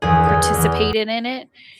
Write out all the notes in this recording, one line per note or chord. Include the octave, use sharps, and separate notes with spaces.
E2 G#4
E2
E2